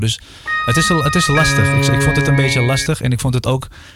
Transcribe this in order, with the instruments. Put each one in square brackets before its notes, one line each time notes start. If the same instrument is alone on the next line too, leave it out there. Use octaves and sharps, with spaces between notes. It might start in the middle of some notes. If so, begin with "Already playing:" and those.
[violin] D#6 [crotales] A#6
[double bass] C#3 [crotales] G#6 D7
[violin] C#7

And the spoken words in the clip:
Dus het is, het is lastig. Ik, ik vond het een beetje lastig en ik vond het ook